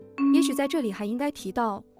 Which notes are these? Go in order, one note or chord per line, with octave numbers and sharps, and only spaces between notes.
C#4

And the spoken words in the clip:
也许在这里还应该提到